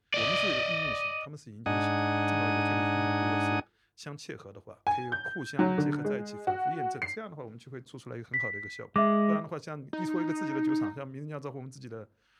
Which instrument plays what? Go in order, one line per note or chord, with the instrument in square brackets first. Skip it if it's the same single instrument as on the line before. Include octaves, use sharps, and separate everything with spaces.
[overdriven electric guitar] D5 D#5
[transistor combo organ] G#2 D4 D#4 F#5 G#5 D#6
[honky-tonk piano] G#5
G6
F#3
D3
G#3
F#4
C7
[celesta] B6
[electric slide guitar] G#3 [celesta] E5 D6
[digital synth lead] D#4